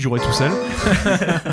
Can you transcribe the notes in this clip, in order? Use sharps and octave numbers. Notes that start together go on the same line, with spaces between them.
C#2 F#3 F4 A5 B5 C6
D#2 D4 E4 F4 D6
B3 D4 F#4
D#6
F#4 G#4 D5 F5